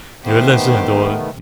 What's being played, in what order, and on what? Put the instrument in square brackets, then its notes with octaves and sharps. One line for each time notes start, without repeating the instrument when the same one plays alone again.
[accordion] D#3 A3 B3 [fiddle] G4 C5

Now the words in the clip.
你会认识很多